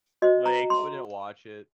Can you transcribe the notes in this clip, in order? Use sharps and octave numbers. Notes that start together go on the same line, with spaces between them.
F#4 C5 D#5
A#5
C6